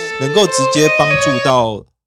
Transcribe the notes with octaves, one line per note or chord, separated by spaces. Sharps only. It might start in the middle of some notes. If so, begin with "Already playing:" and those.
Already playing: A4
C5
D#5
C#5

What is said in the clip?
能够直接帮助到